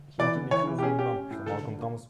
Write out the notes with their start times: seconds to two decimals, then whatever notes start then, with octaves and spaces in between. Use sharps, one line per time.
0.19 E3 D5
0.35 B3
0.51 E3 C#5
0.67 E3
0.79 G4
0.83 C#4 G#4
0.99 C#4 G4
1.15 C#4
1.31 A2
1.46 D3 A4
1.63 D3
1.78 A#3